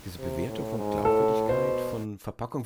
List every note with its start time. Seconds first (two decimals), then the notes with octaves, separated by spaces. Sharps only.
0.18 C3
0.48 A2
0.77 G#2
1.05 A2 A4
1.49 B2 C5